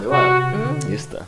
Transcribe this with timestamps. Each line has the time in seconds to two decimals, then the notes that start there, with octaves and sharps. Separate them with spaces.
0.11 C3 F#4
0.55 D3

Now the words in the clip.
Det var jag. Mm. Just det.